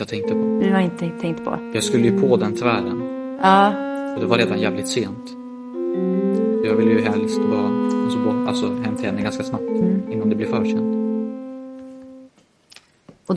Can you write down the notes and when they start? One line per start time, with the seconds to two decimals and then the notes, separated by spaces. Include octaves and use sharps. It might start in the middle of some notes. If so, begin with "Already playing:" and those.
0.11 A#4
0.23 A3 C4 A4
0.63 A#3
1.81 G#3 G#4
2.00 G3 G4
2.20 F#3 F#4
2.40 F4
2.59 B3
2.99 C4
3.38 C#4
4.16 F#3 C4 F#4
4.96 B3
5.74 C4 F4
5.94 F#3 F#4
6.13 G3 G4
6.33 A3 A4
6.53 B3 A4
6.61 A#4
6.68 A3 A4
6.79 A#3 A#4
7.05 A3 A4
7.26 A4
7.31 G#3 B3 G#4
8.89 C4
9.56 A#4
9.67 A3 C4 A4
10.07 A3 A4
10.38 A#4
10.46 A3 A4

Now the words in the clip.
jag tänkte på. Du har inte tänkt på. Jag skulle ju på den tvären. Ja, Och det var redan jävligt sent. Så jag ville ju helst bara alltså, bo, alltså, hem till henne ganska snabbt. Innan det blir för sent. och